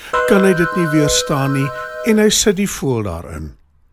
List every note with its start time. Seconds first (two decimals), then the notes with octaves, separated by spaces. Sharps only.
0.13 B4 D#5 C6 E6 F#6 G6